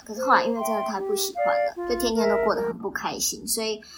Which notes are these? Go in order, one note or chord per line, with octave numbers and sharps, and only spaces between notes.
C5
E5 G5 C6
G4
D5 F5
F4
A#4 E5
A#4